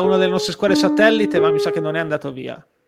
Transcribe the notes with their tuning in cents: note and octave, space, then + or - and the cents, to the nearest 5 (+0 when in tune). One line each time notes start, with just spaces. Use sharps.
G#4 +25
D4 +30
G#4 -30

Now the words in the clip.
una delle nostre squadre satellite, ma mi sa che non è andato via.